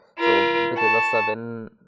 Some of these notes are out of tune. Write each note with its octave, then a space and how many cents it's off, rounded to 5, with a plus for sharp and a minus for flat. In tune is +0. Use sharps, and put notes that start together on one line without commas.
F4 -35 A#4 +35
A5 +0 C#6 +0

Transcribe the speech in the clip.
So, bitte lass da, wenn